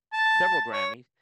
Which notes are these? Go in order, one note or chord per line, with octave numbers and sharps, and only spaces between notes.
A5
C#5